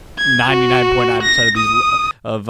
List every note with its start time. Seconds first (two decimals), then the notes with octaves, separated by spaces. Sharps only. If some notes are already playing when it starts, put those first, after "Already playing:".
0.18 G#6
0.50 F#4
1.22 A#6
1.57 D#6